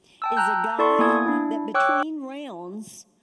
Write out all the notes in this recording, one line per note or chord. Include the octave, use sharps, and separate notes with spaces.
G5 A5 E6
A5 A#5 E6 F#6 G6
E4 A4 D5 A5 C6 C#6
A#3 B3 E4 G#5 D#6 G#6
D4 E4
C#5 G5 C#6 D6 E6 F#6